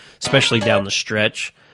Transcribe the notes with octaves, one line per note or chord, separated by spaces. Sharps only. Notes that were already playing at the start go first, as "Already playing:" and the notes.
C#3 F3 B3 D#4
A#4 B4
D4 C#5 G#5